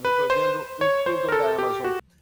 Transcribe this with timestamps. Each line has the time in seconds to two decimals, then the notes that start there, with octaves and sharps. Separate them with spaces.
0.05 B4
0.30 C5
0.81 C#5
1.06 C5
1.29 A#4
1.32 A4
1.58 G4
1.84 F#4